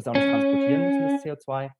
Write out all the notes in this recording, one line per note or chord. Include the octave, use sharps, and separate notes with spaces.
C#4